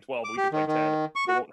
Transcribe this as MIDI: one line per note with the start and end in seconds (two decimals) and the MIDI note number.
0.24 0.36 86
0.37 0.48 67
0.52 0.65 51
0.66 1.05 51
1.16 1.24 85
1.28 1.38 66